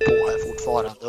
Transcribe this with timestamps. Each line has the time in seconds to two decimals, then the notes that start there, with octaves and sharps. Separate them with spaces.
0.01 A4